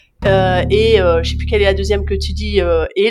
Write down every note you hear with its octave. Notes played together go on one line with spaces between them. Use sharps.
D1 B3